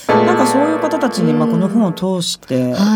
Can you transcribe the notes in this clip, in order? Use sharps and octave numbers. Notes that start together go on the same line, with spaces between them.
A#2 G#3 A3 B3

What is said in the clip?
なんかそういう方たちにまあこの本を通して伝